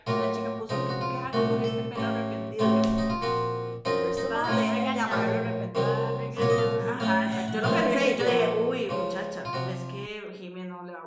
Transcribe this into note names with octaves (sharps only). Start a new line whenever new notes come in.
A2 F#3 A#3 F4
C#2 C3 F3 D#4
F#4
F4
C2 A#2 A3 F#4
A4
A1 A2 A3
A1 A2 F#3 A3 C4
D#4
F4
A#2 F3 C4 F#4
F#2 F3 C4 D#4 F4
D#4
F#4
A2 A3 C#4 F4
A#1 A2 F#3
C2 C3 D#3 F#3 C4
C2 A#2 F#3 A#3 C#5
D#5
F5
A2 A3 C#4 F5
F#5
F#5
F2 D#3 F#3 A3 C4 F5
F#4
A#1 A#2 F3 A4
C#2 C#3 F3
F4
C3 F3 F#4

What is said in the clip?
Una chica puso, ¿qué, qué hago con este pelo arrepentido? Y yo, First of all, dejen de llamarlo arrepentido. Va regañada. Ajá, exacto. Yo lo pensé y yo dije, uy, muchacha, es que Jimmy no le va a